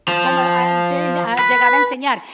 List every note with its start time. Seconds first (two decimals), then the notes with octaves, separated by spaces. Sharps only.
0.08 F3
1.39 B4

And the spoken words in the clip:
como a, a llegar a enseñar.